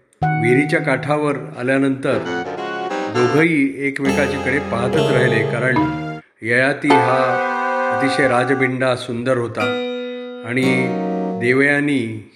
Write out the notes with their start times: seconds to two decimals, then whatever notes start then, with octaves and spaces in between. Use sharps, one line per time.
0.22 D#3 F#5
2.10 D2 C3 E3
2.25 F2 A2 F#5
2.45 F#2 D3 F3
2.57 C#3 F3 G#3 F#4
2.90 F#3 G3 B3 C4 D#4
3.14 F#2 D3 F3 B3 A4 F5
4.05 F2 G3 G#4 A4
4.93 C#2 A3 A#4
5.76 D#2 D#4 F5
6.90 B3 F4 G4 A4 C5 F#5
9.60 B3 F6 D7
10.63 F#3 A#3 C#4 D#4 G4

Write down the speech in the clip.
विहिरीच्या काठावर आल्यानंतर दोघंही एकमेकाच्याकडे पाहतच राहिले कारण ययाती हा अतिशय राजबिंडा सुंदर होता आणि देवयानी